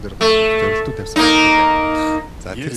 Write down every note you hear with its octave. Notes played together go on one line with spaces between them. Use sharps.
A3
A#3 D#4